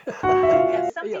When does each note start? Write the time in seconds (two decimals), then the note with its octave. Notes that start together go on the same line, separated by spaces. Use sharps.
0.23 F#4 F#5
0.43 E5
0.52 F4 F5